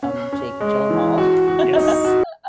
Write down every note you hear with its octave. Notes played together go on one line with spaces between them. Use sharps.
C#4
C#4
G#3
E3
F#4
F#4
D#4
F#4